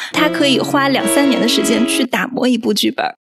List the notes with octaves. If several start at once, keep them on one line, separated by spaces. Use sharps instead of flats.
F3 E4
C#3
E4 A#4 C#5
C#4 E4 G#4